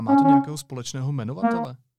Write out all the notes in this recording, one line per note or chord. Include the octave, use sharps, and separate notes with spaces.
C#4
C#4
A#3